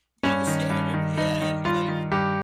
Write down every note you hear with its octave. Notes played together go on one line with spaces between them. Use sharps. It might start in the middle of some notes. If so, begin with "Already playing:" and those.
G2 C#4
D#3
G2
D#3
G2 D#4
D#3
G2 F4
D#3
G2 G4